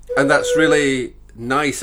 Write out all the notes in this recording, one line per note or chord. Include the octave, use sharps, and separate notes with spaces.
B4
C#5
B4